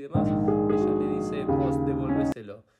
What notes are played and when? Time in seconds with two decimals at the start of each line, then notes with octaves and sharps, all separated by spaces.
0.14 A#1 G#2 D#3
0.48 G#4
0.69 G#4
0.81 F#4
1.48 D#2 C#3
2.09 C#4
2.16 D#4